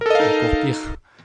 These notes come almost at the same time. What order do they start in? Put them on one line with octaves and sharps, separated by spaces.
A#4 A4 D#5 F5 D#4